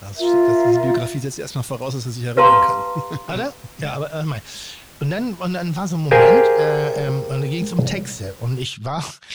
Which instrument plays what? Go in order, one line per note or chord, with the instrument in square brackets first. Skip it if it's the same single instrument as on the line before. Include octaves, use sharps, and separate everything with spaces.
[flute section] F4 A#4 E5
[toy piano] G4 B4 F5 A5 A#5 C6
[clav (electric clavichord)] G4 G#4 A#4 C5 F5 G#5